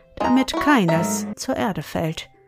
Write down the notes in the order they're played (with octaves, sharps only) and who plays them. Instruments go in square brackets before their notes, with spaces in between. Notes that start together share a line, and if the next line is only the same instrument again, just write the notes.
[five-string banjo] G#3 A#5
E4 F#4
[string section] G#2 F#3 A3 [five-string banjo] A#4 E5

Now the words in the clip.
damit keines zur Erde fällt.